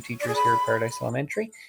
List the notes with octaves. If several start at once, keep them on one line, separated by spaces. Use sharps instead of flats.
D5
G#4
B5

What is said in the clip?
teachers here at Paradise Elementary.